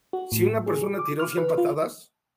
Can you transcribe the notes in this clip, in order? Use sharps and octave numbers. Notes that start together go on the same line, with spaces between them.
F#4
A2
G#4
D6
F6
B4
F4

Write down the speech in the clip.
si una persona tiró 100 patadas